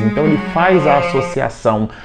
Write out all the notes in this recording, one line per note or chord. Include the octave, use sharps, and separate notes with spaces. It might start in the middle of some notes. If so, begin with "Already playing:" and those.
Already playing: G#3
F#3
F3